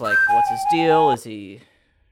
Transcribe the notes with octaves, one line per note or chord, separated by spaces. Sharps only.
E6
G6
G#5
G5
G#5
G5
G#5